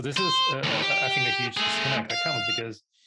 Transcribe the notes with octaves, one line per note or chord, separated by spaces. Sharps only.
C5
D#2 A2
G4
A3 G#4
F5